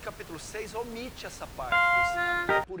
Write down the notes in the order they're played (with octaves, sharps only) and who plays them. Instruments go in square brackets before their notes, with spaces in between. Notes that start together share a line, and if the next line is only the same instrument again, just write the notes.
[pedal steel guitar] F5 [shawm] C6
[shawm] F4
[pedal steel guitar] G4 A#4 [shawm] D#5